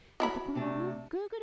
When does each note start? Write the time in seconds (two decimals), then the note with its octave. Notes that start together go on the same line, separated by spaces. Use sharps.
0.20 F#3 E4 B5
0.55 C3 A3 D4